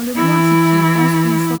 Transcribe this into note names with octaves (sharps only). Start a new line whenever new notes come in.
E3 E4